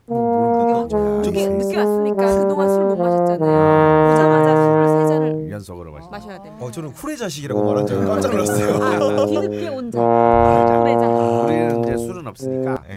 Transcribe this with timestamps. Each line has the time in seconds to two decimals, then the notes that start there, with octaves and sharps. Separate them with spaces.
0.10 A#3
0.92 G#3
1.33 G3
1.74 G#3
2.15 G3
2.56 G3
2.96 F3
3.39 D#3
7.49 G#2
7.89 G2
8.31 G#2
9.95 A#2
12.42 C3